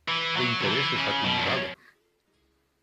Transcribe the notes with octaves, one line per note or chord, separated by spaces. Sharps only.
E3
F#3
D3
E3
C#3
B2
E2
F#2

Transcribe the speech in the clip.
de intereses acumulados.